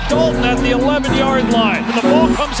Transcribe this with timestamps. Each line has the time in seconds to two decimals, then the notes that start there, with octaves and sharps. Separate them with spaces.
0.12 C#2 B2 F#3 A#3 B3
0.36 C4
0.59 C#4
0.84 C4
0.97 C4
1.07 C2 C3 E3 B3
1.31 A#3
1.42 A3
1.51 A#3
2.03 A2 F#3 A3 B3 C#4 F#4
2.15 A#3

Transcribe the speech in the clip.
Dalton at the 11 yard line. And the ball comes